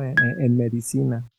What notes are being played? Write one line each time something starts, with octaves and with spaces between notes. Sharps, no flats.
G#6